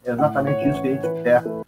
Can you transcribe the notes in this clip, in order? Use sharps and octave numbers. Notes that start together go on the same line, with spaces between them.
A2 F#5
C#5
E3 C#4
C#5
E3 B4
A3 E4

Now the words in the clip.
É exatamente isso que a gente quer